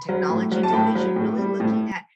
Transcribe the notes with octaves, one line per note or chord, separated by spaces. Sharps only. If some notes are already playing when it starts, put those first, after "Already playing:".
Already playing: B5
F#3
A2
F#3
A5
A2 G5 B5
F#3
A2
G3
A2